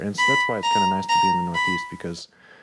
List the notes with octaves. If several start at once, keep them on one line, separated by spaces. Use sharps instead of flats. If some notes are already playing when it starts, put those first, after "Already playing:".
B5
A#5
A#5
B5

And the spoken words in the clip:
it. And so that's why it's kind of nice to be in the Northeast because